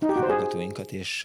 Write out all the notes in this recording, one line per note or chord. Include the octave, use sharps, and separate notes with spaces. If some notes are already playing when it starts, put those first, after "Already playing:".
D#4
G4
F#4
C5
G#4